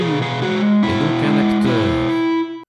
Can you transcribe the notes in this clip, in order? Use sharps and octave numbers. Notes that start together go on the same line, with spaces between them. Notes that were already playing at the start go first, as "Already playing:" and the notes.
B2 G#4
G#4
G#3 F#4
B2 E4
G#3
B2 E4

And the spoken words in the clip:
nous est donc un acteur